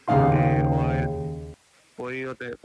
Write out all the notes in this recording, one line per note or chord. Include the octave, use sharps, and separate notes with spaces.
D#2 C#3 B3 D#4 F5 C6